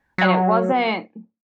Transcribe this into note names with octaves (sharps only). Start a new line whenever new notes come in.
F#3